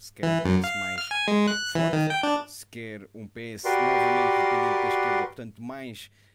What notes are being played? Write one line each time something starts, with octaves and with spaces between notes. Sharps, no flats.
E3
F#2
F5
F6
G#5
G#3
F#6
E3
D#3
G5
D4
F#4 G4 A#4 B4 D5 C6